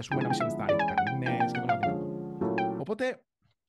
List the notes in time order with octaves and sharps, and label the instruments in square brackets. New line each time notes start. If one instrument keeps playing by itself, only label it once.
[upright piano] D3 F3 G#3 B3 E4 [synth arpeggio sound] G5
[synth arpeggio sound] G#5
G5
E5
[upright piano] E3 G#3 C#4 E4 [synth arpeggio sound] D5
[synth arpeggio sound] G#5
G5
F#5
G5
[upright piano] C3 F3 A#3 D4 [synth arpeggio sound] G5
[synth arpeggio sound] G5
F#5
F5
[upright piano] D3 F3 G#3 C#4 [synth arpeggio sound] F5
[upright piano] A#2 F#3 A3 C#4 E4
[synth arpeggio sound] G5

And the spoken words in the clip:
ας πούμε, ένα Michelin star εκεί πέρα. Δηλαδή είναι σχεδόν αδυνατόν. Οπότε